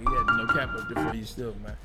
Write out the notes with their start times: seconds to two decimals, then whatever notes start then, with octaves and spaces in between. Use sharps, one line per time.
0.07 D6
0.28 F6
0.49 F6
0.96 D#2